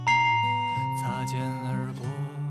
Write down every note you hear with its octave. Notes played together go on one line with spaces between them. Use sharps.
A#5 C7 F7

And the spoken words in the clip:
擦肩而过，